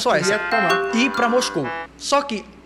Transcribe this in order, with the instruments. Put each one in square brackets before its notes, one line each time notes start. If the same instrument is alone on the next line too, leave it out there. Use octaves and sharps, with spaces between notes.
[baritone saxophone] F3
[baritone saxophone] C4 [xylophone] F5
[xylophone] G4 C#6 F#6
[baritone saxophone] G2
[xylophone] D6 F6
[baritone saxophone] E3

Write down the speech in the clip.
só Queria essa. tomar. ir para Moscou. Só que